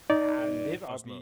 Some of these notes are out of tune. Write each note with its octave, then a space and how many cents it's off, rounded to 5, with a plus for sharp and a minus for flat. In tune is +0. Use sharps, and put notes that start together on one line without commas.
D#4 +0 D5 -15